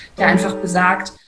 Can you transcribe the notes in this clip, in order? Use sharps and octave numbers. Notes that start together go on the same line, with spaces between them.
G3 D#4 G4 A4 C#5 D5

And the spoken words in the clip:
der einfach besagt,